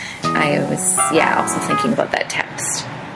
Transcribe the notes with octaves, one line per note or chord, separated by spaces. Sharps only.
E2 D#5
F#3
G4 E5 F5
A2 F#3 G#3 C#4 E4 C5
G#4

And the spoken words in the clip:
I was, yeah, also thinking about that text